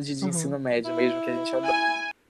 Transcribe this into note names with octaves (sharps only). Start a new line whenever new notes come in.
E4
G#5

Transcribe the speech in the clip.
de, de uhum. ensino médio mesmo que a gente adora.